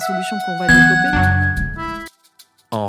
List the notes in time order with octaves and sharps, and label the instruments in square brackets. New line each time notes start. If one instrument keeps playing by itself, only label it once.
[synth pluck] E5 [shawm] F#5
[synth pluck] E3 B3 [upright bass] F#3 [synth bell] G#6
[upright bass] F#2 C#3 [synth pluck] F#3 D4
[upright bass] G#3 A3
[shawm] E4